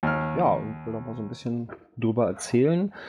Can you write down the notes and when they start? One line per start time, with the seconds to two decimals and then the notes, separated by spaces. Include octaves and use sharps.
0.03 D#2 F6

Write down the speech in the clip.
ja, und will da mal so ein bisschen drüber erzählen.